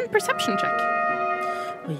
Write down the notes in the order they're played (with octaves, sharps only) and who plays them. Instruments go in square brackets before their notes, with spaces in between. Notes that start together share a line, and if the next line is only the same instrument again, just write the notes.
[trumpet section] D#5 F5